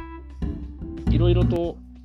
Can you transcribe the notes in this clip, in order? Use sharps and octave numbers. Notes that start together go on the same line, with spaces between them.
D4
E4
A#1
B3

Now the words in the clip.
いろいろと